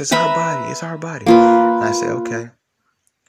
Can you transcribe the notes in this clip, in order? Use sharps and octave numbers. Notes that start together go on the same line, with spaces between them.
B4 E5 A#5 B5
A#3 F4 B4